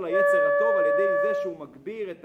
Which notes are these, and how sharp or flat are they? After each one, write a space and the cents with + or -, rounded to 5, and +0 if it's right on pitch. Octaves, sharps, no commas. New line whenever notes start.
D5 -40